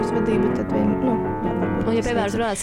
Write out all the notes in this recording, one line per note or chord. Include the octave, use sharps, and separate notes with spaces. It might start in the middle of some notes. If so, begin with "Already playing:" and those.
Already playing: E2 B2 F#3 A#3 G#4 A4
E2 A#4
B2 F#3 A#3
F#2
C#3 F#3 A3
F#2 A4
C#3 F#3 A3 A4
G#2 A4
F3 A#3
G#2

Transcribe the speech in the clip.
uzvedību, tad vien, nu, jā, varbūt. Un, ja, piemēram, runāt